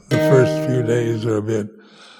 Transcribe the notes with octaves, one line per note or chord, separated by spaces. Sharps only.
D#3 D#4